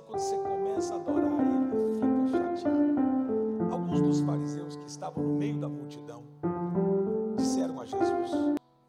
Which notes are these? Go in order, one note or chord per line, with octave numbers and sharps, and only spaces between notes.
G4
G4
F4
D4
F4
D4
C4
A3
C4
F4
D4
C4
A3
F3
D3
D3
F3
G3
A3
C4
G4
F4
D4